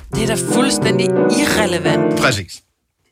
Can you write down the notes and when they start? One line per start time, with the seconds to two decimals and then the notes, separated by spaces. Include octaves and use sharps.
0.13 C3 F3
0.47 D#3 G#3 B3 D4
0.81 C3 F#3
1.16 D#3 G#3 B3 D4
1.50 F#2 F3
1.85 D3 D#3 F3 A3 D4